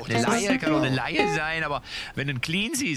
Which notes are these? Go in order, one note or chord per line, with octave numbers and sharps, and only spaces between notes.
A#3
G#3
A#3
C4
D#4
G#4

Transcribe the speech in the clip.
auch. Eine das Laie ist, kann genau. auch eine Laie sein, aber wenn ein Cleansey